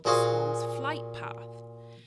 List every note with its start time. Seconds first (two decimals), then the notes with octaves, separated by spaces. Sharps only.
0.05 A#2 F#4 G#4 C5 F5